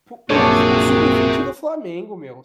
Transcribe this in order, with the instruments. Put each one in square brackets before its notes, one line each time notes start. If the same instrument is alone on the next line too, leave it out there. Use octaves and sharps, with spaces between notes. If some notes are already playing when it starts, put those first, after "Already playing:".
[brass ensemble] A#1 F#2 A#3 [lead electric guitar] C3 [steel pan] D4 C#5 [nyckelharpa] F#4 G#4